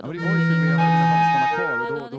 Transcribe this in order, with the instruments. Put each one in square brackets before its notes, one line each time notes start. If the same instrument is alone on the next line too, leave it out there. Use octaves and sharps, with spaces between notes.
[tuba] E3 [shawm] A#4
[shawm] D#4 [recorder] G#5
[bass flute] A#4